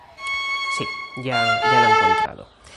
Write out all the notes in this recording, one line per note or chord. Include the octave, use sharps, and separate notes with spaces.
C#6
F5
A4